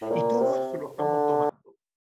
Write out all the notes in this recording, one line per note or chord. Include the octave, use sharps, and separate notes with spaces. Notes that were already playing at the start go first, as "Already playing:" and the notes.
A2
A#2
C3
D3